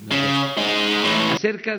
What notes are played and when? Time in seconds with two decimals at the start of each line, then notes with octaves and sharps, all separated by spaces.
0.11 C#3
0.57 G#3 D#4
1.03 A2 E3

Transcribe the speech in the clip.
nosotros. Acerca